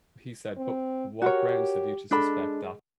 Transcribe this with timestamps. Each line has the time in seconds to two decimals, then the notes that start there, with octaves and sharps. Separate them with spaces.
0.57 C4
1.22 F#4 G4 A#4 C#5
2.11 G#3 D4 A4 B5